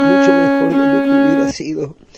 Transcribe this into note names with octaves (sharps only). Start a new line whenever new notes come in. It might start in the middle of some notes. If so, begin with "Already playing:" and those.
Already playing: C#4
C#4
C#4